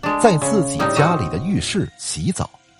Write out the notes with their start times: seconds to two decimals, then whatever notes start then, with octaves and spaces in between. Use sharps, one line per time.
0.03 G#3 D4
0.42 C#3
0.79 A2 G3 D#4
0.96 C4 D#4 F#4 D#5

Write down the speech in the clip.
在自己家里的浴室洗澡。